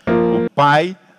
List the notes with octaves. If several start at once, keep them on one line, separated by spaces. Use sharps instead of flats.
F3 A#3